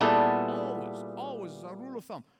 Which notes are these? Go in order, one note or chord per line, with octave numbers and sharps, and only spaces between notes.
A#2 G3 B3 E4 G#4 A4